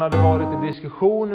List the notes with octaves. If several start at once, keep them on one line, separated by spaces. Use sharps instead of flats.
G2 C4
D#4